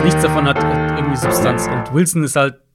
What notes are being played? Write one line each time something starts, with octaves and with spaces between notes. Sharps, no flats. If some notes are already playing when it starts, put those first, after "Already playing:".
Already playing: D#2 D#3 A#4
D#2 D#3 A4
A1 A2 F3